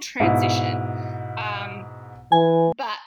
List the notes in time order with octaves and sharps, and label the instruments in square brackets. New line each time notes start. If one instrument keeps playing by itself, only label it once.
[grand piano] G#2 B2 E4
[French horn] E3 [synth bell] G#5